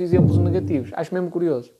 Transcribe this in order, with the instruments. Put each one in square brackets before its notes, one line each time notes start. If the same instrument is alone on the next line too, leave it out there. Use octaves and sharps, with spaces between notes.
[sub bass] F2
D3
G2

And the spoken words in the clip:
exemplos negativos. Acho mesmo curioso.